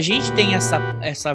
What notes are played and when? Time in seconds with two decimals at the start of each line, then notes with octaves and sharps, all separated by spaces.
0.11 D2 A#2 F#4 G4 B4